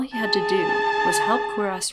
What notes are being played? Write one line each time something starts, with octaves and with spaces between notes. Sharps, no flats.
G#4 A5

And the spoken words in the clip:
he had to do was help Kuras